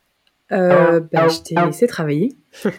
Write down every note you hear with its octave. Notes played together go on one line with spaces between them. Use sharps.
D3
E3
E3
F3